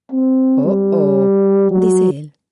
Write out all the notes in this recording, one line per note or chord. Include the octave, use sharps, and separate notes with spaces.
C4
G3
F#3